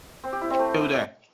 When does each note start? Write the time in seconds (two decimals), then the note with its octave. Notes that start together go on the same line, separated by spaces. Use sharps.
0.24 C4
0.33 G4
0.41 E4
0.50 C4
0.59 A3